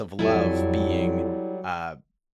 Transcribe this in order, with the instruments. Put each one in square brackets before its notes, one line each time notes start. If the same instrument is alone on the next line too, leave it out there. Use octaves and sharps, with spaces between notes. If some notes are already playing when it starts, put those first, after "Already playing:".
[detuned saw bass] F2 [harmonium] F#3 G3 [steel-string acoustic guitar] E4 A4 G#5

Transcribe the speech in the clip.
of love being, uh,